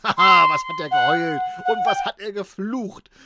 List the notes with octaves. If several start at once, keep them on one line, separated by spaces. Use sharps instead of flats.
C6
F#5
F#5
G5